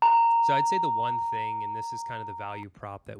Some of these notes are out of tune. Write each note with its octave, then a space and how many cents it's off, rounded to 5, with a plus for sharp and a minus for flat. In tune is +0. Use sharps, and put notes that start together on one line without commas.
A#5 -10